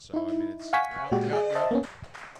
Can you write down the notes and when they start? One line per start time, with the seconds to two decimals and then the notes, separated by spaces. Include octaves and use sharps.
0.14 D#4 E4
0.73 F5 F#5 G#5 C#6 B6
1.12 A#2 G#3 F#4 G4
1.33 G#4
1.55 C5 D#5 E5 A5
1.71 A#3 B3 C#4